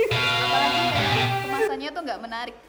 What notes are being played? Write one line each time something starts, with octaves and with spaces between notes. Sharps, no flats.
B2 F5
G#2 G4
B2